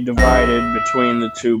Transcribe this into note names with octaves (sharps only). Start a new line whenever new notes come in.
A#1 E5 A#6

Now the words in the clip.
divided between the two